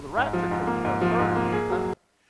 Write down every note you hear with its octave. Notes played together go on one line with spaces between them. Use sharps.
G#2
F3
G#2
A#3
G#2
F3
G#2
A#3
G#4
F#3